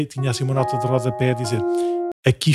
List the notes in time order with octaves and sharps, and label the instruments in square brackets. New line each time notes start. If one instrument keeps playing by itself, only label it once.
[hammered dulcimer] F#4
D#5 G#5
F4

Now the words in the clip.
e tinha assim uma nota de rodapé a dizer aqui